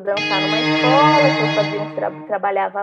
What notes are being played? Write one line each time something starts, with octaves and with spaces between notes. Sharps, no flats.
D#3 G#4